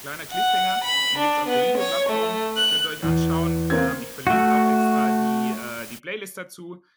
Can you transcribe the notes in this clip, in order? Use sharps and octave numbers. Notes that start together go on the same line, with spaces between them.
F#5
B5
D4
B3
C#5
A3
F#6
E2
A#3 C4 G#6
A3 F#4